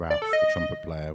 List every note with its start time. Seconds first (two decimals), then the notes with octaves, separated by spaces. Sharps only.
0.10 D5
0.22 A4
0.33 D#5